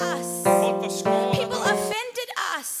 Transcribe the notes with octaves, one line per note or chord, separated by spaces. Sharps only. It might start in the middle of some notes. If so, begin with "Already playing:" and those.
Already playing: F3 A#3
F3 G3
G3 A3
A3
F#3 G#3